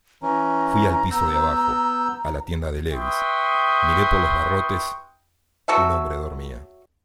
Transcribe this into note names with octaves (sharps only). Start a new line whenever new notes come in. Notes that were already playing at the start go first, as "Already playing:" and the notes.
E3 C#4 A#5
B3 E6 G6
B4 E5 G5 C6 C#6 D#6
F#3 F#4 A4 E5